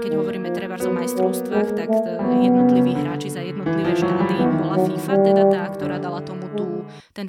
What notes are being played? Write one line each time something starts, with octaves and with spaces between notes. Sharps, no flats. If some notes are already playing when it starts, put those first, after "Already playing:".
Already playing: A#3
D#3
F3
F#3 B3
F#3
G#3 A#3
A3
G3
F#3 B3
C#3
C#3
C#3
D3
E3
F3
F#3
G3
E3 B3
D#3
E3
F#3
G3
D3
G#3